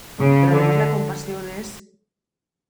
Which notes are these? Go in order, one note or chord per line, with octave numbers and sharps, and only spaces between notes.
C#3
D3